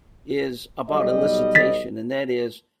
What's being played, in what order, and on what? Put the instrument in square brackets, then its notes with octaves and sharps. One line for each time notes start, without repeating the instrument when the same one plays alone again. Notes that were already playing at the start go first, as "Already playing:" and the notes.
[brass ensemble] B1 G3 D#5
[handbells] A6 B6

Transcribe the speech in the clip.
is about elicitation, and that is